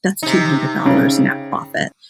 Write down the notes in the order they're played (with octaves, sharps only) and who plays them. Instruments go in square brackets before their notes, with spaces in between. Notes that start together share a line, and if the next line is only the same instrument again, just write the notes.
[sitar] C3 D#4
[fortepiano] C#3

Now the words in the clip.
That's $200 net profit